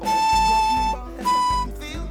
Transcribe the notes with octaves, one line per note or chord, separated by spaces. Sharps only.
A5
B5